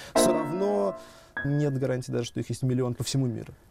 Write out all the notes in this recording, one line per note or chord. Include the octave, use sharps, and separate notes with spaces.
A#3 D4 F4 C5 E5
G#6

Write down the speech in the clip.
Все равно нет гарантии даже, что их есть миллион по всему миру.